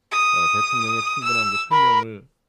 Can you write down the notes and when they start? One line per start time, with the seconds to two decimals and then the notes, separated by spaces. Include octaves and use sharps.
0.11 D#6
1.24 E6
1.71 A#4 B5